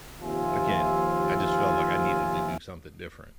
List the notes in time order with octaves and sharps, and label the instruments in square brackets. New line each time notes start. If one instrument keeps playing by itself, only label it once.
[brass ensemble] D#2 C3 F3 F4 E5 G#5